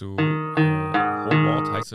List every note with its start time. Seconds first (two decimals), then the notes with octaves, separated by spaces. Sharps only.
0.18 D#3
0.57 D#3
0.94 G#2
1.31 D#3